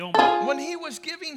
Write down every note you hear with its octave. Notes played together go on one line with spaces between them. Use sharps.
A4
F4 G#4